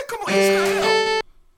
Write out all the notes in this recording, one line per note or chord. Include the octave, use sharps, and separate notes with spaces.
G3
A4